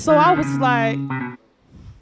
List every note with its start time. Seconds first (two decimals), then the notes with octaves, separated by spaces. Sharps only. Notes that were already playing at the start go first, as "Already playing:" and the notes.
0.08 E3
0.25 D#3
0.36 C3
0.42 C#3
1.10 C3
1.21 B2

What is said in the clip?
So I was like,